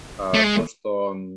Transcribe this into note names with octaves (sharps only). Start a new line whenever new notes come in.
A3
G#3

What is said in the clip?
э, то, что